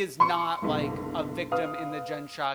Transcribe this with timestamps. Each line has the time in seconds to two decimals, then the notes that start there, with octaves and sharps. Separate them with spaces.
0.20 C6 C#6 C#7
0.62 F#1 B1 D3
1.51 B4 F5 D#6